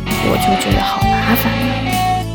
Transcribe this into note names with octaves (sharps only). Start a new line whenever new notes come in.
A2 F#3
B2 F#5
C4 D4
G4
C4 C#4
F#4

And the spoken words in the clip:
我就觉得好麻烦呢。